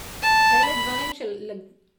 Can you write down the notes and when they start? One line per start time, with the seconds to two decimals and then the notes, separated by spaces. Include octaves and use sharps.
0.23 A5
0.63 B5